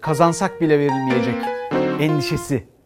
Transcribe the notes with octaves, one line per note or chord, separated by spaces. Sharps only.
A#4 A#5
G5 A#5
A#3 C4 B4 A6 D7
B4 G#5
D3 F#3 C4 D#4 F#4 C5
F4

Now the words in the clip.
Kazansak bile verilmeyecek endişesi